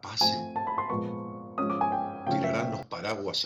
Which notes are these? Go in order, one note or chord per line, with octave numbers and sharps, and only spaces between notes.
F3 A3 C4 G#5
A5
B5
C6
A#2 F3 G#3 B3 C#6
F3 G#3 C#4 D#6
D6
G#5
G5
C#3 F3 A3 C#4 G5
E5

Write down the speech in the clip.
pase, tirarán los paraguas